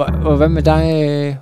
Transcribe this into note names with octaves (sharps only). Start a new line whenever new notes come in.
D2 D3 E3 F#3